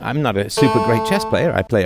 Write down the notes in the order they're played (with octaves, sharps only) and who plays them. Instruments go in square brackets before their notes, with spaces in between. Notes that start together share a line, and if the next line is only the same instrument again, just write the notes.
[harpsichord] A3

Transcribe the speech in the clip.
i'm not a super great chess player. I play